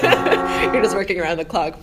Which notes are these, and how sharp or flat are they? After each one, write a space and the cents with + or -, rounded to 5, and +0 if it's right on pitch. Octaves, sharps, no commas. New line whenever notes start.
F3 +35 C#4 -40 F#4 +15